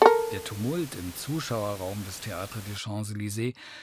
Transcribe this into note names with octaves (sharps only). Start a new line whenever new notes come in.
A4 A#4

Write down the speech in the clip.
Der Tumult im Zuschauerraum des Théâtre des Champs-Élysées